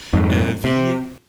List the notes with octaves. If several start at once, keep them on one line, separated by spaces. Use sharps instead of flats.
F2 G#2
C3